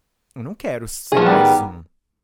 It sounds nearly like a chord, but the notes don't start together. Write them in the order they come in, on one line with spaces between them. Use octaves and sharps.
G#4 F3 B3 G3 D#3